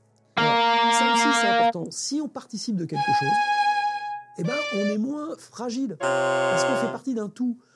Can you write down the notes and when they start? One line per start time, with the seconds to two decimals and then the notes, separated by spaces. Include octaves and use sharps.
0.37 A#3 A#4
2.95 G#5
4.49 D5
6.01 C3 F4 C#5